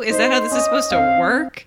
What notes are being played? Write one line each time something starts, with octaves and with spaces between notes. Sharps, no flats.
D#4 C5
C#4 D#5
C4 F5